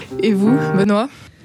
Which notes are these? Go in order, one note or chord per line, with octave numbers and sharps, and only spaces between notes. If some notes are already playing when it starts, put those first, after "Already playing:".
C3
D#3 A#3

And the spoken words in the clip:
Et vous, Benoît?